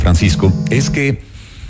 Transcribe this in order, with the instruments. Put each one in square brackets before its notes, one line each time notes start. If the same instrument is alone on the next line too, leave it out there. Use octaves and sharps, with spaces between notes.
[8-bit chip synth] D3 E3 G#3